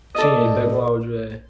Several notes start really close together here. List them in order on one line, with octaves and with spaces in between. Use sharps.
D#5 A4 D5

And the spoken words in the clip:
Sim, ele Uhum. pega o áudio, é.